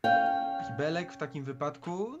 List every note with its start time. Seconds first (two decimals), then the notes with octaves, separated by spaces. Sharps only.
0.04 C#4 F5 G5